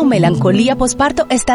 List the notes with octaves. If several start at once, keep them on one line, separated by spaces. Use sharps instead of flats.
B3
D#3
A3
C3
B3